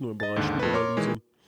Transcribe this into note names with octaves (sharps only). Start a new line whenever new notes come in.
D#5 A6
D#2 G#2 D3
F2 A3 B4
A#4 C#5 C6 D6
D#3 E3 G#3